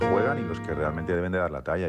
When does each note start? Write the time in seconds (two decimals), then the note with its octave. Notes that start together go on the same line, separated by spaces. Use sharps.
0.01 G#2 F3 G#3 A#3 C4 A#4